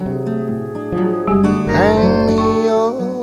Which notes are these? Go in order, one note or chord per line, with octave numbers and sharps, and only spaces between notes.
C3 G#4
F3
F#1 G3 G#3 G4 G#5
F#1 A2 A#4
C5 D5
A4 G5 C#6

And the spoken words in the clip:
Hang